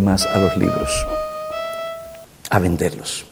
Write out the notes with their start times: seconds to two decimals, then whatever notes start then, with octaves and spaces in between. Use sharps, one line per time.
0.21 E5
0.64 D#5
1.09 D#5
1.52 E5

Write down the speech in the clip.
más a los libros, a venderlos.